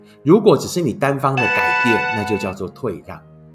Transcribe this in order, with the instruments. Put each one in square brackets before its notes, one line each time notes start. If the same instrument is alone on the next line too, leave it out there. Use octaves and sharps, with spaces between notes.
[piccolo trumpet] B4 [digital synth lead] F#5 [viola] A5 [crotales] E7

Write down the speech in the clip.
如果只是你单方的改变，那就叫做退让。